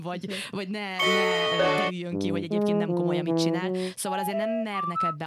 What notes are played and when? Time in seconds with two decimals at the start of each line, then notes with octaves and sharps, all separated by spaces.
0.99 F#4 A4 D#5 C#6 B6 C#7 G7
1.59 D4 F#4 A4 C#5 D5
2.13 G2
2.51 G#3
2.88 F3
3.27 E3
3.62 F#3
4.03 G#5
4.32 E5
4.73 D6
4.94 E6